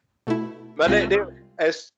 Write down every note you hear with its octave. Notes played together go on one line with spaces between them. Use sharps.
B2 A3 E4
C2 C3 G#3 C4 F4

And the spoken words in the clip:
Men det, det, jeg,